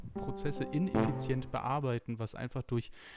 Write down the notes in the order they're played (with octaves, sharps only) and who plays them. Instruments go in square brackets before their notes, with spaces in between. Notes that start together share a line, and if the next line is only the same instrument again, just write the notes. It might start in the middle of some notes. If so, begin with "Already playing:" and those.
[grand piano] G3
C4
[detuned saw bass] A2 [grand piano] C3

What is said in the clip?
Prozesse ineffizient bearbeiten, was einfach durch